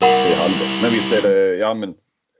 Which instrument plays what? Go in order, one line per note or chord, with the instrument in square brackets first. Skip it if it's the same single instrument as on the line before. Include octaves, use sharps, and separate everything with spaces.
[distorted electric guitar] G3 E4 [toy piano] A#4 F#5 B5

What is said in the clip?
tre halvbäck. Men visst är det, ja men